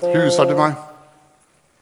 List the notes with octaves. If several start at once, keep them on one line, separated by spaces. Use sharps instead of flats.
F3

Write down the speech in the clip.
'Huser du meg?'